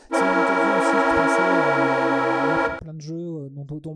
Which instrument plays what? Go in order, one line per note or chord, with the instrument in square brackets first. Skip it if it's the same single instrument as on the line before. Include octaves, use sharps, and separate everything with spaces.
[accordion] C4 C#4 E4 A#4